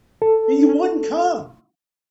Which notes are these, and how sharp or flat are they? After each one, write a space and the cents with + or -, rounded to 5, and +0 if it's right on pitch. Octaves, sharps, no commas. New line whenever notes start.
A4 +10